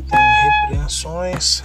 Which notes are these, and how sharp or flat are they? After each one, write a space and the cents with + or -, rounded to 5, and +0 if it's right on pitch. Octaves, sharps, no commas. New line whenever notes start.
G#5 +25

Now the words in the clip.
tem repreensões,